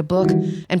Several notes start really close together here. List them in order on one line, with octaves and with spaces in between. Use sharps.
F#4 E4 D#3 G3 E3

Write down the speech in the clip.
a book and